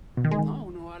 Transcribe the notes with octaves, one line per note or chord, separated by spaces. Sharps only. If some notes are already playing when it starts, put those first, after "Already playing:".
B2
D#3
G#3
D#3